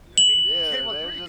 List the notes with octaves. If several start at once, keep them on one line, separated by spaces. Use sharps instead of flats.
F#7